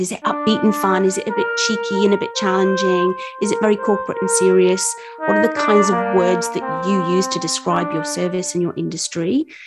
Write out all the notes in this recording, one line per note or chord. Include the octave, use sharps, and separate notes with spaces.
D4
A#4
C5
A#4
C5
A#4
D#4
D4
A#3
C4
D4